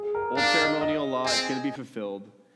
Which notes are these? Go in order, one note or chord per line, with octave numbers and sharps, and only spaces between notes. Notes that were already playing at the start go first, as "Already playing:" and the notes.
Already playing: G#4
A#4
D4 F5
D#5
D#5
C4 G#5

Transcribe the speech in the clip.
Old ceremonial law, it's going to be fulfilled.